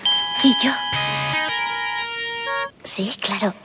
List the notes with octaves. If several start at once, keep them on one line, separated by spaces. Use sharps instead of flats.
G#5 B5 G7
C#3 D#5
D#4
A#4
C#5